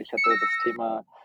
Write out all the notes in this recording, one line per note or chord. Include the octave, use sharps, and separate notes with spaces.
C#7
E6
A#6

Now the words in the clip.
Ich hatte das Thema